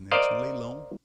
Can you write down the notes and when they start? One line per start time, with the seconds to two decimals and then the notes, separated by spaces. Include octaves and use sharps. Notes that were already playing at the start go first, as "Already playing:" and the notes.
0.11 A#4 C5 D5 D#5 F5